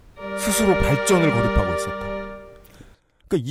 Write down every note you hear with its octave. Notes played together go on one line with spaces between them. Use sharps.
G3 A#4 D5